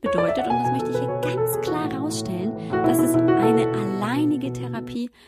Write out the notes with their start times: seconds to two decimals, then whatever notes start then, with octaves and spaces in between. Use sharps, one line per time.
0.06 C#5
0.18 D5
0.28 E5
0.39 F#5
0.50 B2 G#5
0.65 B2 G#5
0.79 B2 A4
0.94 B2 B4
1.08 B2 C#5
1.23 B2 B4
1.37 B2 A4
1.53 B2 G#4
1.67 E3 F#4
1.81 A2
1.96 A2
2.10 A2
2.26 A2
2.41 A2
2.55 E3
2.70 A2 F#4
2.84 B2 E4
2.98 B2 E4
3.14 B2 E4
3.28 B2 F#4
3.42 B2 A4
3.57 B2
3.72 B2
3.87 B2
4.01 B2
4.15 B2
4.30 B2
4.45 B2
4.60 B2
4.75 B2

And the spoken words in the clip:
bedeutet, und das möchte ich hier ganz klar rausstellen, dass es eine alleinige Therapie